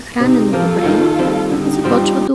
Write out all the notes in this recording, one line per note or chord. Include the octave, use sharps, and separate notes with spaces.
C3 C4 D#4
F3 A#3 F4 A4
D#3
G3 C4
D3 D#4 G4
G3 C4 F4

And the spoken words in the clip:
хранено добре, започва да